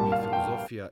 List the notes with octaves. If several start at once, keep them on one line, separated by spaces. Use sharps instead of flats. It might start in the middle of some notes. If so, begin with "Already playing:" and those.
Already playing: C2 A#2 G3 A5
F5
G5